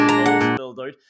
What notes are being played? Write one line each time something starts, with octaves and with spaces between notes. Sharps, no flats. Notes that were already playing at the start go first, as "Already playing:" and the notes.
Already playing: A#2 G#3 D4
A#5
F#5
A#2